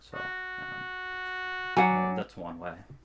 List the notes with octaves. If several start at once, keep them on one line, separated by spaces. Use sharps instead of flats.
F#4
F#3 D5 F#5 G#5